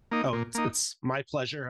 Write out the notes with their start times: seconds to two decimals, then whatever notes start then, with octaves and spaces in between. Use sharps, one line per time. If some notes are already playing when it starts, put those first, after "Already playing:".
0.11 A#3 D#4
0.33 A#2
0.55 A#3 D#4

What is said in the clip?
Oh, it's it's my pleasure.